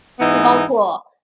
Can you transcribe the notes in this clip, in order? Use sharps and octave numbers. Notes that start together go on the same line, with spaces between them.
G#2 E3 B3 D#4